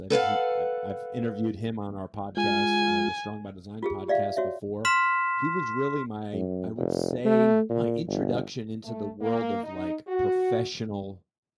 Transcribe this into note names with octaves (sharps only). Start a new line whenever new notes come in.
A4 B4 F5 F#5
G#3 F4 G#5
F4 G4 G#4
G4 D5 E5 F5
F#4 C#5 E5
C6 F6 B6 E7
F#2
F1
A3
A#2
G1
A3
A#3
D#4
F#4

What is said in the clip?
I've, he, I've, I've interviewed him on our podcast, uh, the Strong by Design podcast, before. He was really my, I would say, my introduction into the world of like professional